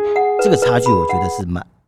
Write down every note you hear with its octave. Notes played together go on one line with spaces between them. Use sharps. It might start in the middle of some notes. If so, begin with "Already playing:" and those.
Already playing: G#4
F#5
B4
B4
B5
F#5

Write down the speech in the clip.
这个差距，我觉得是蛮